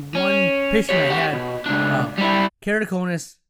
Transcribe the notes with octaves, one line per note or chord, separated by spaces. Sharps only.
C#4
G4 C#5
G4 F#5
B2
C#2 D4
G3 E4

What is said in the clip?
one patient I had, uh, keratoconus,